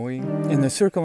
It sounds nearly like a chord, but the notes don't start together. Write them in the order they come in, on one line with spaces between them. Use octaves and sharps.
G3 D#3 D4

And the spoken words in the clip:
we? In the circle